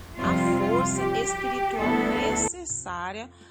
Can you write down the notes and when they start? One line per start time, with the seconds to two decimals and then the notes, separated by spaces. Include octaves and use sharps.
0.17 F2 C3 G3 C4 F4
0.58 F4
0.98 G4
1.78 D2 D3 G3 B3 E4 A4